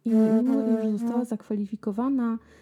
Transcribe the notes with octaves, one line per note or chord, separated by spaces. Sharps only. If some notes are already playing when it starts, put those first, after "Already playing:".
A3
A#3
A3
A#3